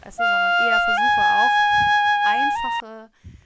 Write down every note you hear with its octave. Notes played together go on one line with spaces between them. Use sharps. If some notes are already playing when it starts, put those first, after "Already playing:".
F5
G#5
A#5